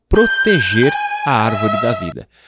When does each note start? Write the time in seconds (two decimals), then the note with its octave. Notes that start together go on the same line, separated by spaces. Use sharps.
0.15 G6
0.86 G#5
1.46 E5